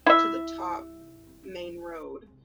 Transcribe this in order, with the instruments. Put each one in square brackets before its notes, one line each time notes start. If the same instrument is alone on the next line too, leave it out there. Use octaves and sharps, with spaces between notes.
[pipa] E4 E5